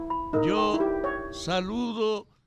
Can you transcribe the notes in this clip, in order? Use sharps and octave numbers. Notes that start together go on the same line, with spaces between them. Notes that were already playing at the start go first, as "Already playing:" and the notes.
Already playing: E4
B5
D#4 A#4
G5
E4
G4 E5
C#5 E5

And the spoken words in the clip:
Yo saludo